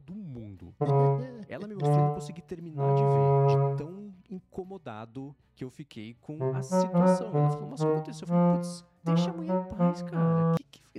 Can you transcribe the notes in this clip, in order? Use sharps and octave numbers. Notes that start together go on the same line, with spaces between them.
D3
C#3
D3
C#3
C3
F#3
F3
F#3
D3
D#3
F3
E3
F3
F#3
F3
E3